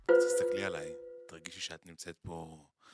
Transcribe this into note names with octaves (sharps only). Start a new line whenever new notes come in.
F4 B4 C5